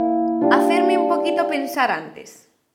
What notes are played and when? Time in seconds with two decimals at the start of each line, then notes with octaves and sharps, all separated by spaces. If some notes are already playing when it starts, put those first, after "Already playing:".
Already playing: A#3 E4
0.41 G3 D4 F4